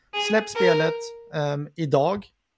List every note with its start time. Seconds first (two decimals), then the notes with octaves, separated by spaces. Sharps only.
0.14 G#4
0.55 A#4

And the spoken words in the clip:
släpp spelet um, idag